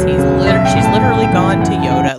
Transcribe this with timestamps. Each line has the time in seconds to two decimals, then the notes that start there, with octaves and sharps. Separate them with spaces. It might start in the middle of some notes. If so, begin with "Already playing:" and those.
Already playing: E1 D2 F#3
0.18 C#3
0.46 B1 E5
0.65 G5
0.75 A2
0.84 A5
1.03 A2 G5
1.23 G5
1.32 E3
1.42 G5
1.60 F#2 F#5
1.80 A5
1.89 C#3 F#5